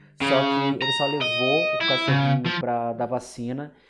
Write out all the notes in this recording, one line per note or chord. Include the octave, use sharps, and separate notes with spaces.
C#3
A#5
D#5
E4
C#3
F3